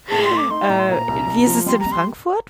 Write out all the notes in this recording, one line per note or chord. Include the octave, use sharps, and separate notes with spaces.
A2 A5
C6
A3
D6
D#4 C6
A2 A#5
C6
A#2 A#5
C2
C2
F3
G3 C6
A#5
G3
C6